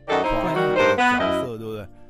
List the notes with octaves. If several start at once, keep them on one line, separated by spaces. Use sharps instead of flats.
F#2 D#3 F#4 A4 D5 D#5
D#4 E4 C5
D#3 G3 F#4
G2 D#4 A#4 C5
B3
F#2 E4 D#5